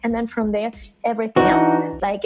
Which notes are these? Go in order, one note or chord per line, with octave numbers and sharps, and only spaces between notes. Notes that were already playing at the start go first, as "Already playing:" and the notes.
E3 D4 D#4 F#4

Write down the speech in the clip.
And then from there everything else. Like